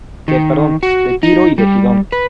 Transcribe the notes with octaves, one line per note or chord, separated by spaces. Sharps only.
D#3
F#4
D#4
G3
B4